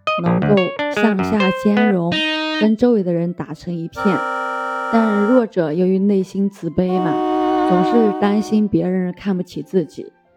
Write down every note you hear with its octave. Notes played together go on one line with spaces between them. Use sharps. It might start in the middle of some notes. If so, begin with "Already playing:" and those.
D#5
A#1
D2
C#5
D4
G#3
F#2
C5
B3
D#4
C4 A#4 D5
D#4 F#4